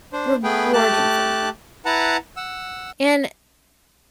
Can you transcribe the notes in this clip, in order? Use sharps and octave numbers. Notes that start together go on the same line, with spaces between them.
D4 C5
A3 B3 G#4 B4 G5
A3 G4 A5 F#6
E4 B4 F#5 A5 A#5
F#5 E6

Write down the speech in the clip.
rewarding for me. And